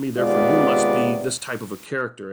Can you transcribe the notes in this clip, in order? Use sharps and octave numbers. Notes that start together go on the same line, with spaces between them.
D#2 C3 G#3 B3 F4 D5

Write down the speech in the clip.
me, therefore you must be this type of a character.